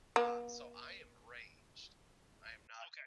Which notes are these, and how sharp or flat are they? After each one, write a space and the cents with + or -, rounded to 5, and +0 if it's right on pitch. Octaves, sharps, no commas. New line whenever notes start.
A#3 +45